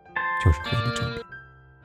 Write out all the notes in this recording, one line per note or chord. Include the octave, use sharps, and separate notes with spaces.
C5 A5
A#3 D5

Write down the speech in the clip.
就是婚姻的正面。